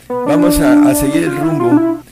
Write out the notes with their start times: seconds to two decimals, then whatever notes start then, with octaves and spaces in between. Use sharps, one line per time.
0.10 B3
0.26 D4
1.27 F4
1.43 E4
1.60 F4
1.72 D4
1.77 E4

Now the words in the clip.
vamos a, a seguir el rumbo